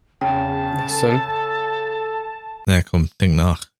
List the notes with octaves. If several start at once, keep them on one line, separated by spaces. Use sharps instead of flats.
E2 C#3 C#4 G5 A5
A4